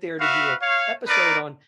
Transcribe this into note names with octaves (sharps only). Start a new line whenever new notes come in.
F#4 B4 E5 F5
C#5 F5
D#4 A#4 B4 D5